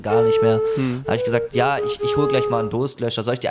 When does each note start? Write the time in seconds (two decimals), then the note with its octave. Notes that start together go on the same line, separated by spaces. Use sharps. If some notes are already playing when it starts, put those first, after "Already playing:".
0.10 A4
1.05 A4
1.17 B4
1.28 A#4
1.53 G#4
1.76 G#4
1.99 G#4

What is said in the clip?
gar nicht mehr. Da habe ich gesagt, ja, ich, ich hol gleich mal einen Durstlöscher, soll ich dir